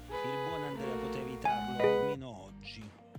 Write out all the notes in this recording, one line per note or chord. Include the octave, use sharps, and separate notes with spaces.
G#4 B4
A3 A#3 F#4
G#3 F#5 G#5
G#4 B4 D#5